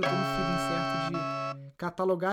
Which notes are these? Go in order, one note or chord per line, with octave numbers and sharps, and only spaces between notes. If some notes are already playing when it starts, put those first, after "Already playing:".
C#3 C#5 E5 G5 C#6
C#4 E5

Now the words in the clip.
eu estou no feeling certo de catalogar